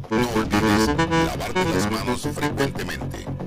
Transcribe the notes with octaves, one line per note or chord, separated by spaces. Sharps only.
A2
B2
A2
G#2
A2
G#2
A2
D3
E3
E3
F#3
E3
F#2
G#2
A2
B2
D3
D3
C#3